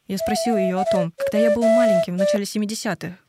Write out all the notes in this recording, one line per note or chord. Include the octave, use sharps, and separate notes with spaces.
E5
F#5
E5
F#5
E5
F#5
E5
D5
C#5
D5
E5
D5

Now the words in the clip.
Я спросил ее о том, когда я был маленьким в начале 70-х.